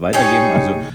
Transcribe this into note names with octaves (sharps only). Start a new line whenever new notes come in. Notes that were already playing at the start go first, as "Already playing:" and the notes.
G3 D#4 G#4 C#5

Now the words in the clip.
weitergeben. Also